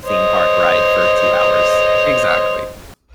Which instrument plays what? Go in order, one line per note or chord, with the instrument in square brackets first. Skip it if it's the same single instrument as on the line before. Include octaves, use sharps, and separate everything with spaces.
[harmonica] C5 C#5 D#5